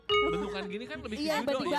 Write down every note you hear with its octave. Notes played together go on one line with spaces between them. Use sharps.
G#4 D#6 C#7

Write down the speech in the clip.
Bentukan gini kan lebih Iya, judo bentuk ya.